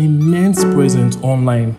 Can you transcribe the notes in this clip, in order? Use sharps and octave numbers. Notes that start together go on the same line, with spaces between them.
F#3 F#4 A4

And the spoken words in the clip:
immense presence online.